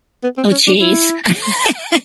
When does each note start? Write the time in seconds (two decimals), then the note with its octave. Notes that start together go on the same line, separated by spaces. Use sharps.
0.24 B3
0.38 C4
0.52 C#4
0.67 D4
0.81 E4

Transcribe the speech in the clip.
Oh, geez.